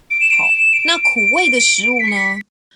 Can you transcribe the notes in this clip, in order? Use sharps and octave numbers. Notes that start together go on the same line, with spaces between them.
D7
E7
D7
E7
D7
B6
C#7
B6